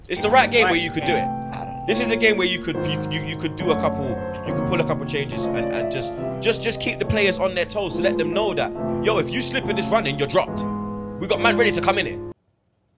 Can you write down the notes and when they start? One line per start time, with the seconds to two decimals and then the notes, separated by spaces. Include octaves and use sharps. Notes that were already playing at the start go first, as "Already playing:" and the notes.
0.16 G#2 E3 G3 A#3 G5
1.02 C3 E3 A3 G5
1.88 A2 F3 A#3 C#5
2.74 G#2 D#3 F#3 C5
3.60 F#2 D3 F#3 A3 C#5
4.03 C5
4.18 C5
4.46 C3 D#3 F#3 A#3 C#5
5.32 C#3 F3 A3 C#5
5.43 D#5
5.54 D5
5.75 E5
5.97 F5
6.17 C3 E3 G3 E5
6.46 D#5
6.75 D#5
7.03 G#2 E3 A3 C#5
7.89 A2 F3 G#3 B3
8.32 D#5
8.75 F2 C3 E3 A3 E5
9.61 C#3 F#3 A3
10.47 G#2 E3 G#3 B3
11.33 G#2 F3 G#3 D5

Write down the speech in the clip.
It's, the right game where you could do it. I don't know. This is the game where you could you could you, you could do a couple you could pull a couple changes and and just just just keep the players on their toes to let them know that yo if you slip in this running you're dropped. We got man ready to come in here.